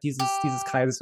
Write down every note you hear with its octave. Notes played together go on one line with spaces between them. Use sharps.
G4